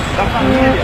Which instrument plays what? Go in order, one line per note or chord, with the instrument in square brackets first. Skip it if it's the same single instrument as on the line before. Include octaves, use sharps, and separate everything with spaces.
[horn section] C4